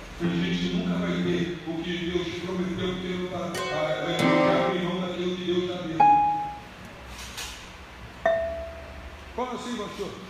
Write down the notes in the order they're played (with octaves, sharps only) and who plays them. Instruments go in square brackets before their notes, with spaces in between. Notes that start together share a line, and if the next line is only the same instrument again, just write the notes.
[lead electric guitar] F2
[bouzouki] F#4 C5
[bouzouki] D3 [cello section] C4 D#4 G4
[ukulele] G#5
[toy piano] E5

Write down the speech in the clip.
Tem gente que nunca vai ter o que Deus prometeu, porque ele tá, ah, não quer abrir mão daquilo que Deus já deu. Como assim, pastor?